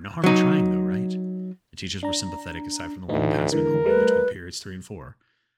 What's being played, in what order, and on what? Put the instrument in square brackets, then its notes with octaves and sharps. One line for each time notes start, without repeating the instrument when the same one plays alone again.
[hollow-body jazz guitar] F#3 D#4
[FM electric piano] D4 A#5
[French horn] D2 [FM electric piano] A2 E3 D#4
[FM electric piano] D3 E3 G#3 [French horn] A#4
[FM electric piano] G3 A3 [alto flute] B4